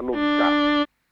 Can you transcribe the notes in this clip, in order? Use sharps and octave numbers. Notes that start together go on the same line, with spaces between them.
D4